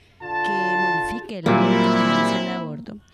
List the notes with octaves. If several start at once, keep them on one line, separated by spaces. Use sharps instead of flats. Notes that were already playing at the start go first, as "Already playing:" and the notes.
D3 F4 A5
A#2 F#3 G3 A#3 C4 E4